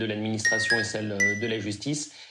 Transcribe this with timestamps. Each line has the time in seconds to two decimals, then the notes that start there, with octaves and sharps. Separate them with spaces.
0.45 A#6
0.70 G#6
1.20 B6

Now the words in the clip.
de l'administration et celle de la justice,